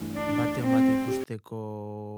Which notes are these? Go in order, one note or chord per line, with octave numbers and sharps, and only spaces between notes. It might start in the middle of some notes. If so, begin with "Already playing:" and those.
Already playing: G2 E3 A3
D4
C4
G4